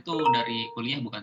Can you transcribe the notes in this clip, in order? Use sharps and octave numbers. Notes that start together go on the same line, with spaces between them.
A4
A#4
A#5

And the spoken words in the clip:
tuh dari kuliah bukan